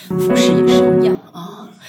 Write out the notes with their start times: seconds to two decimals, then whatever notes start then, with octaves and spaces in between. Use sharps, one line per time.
0.10 F#3
0.29 B3 F#4 C#5
0.49 F#3
0.68 B3 F#4 C#5
0.87 F#3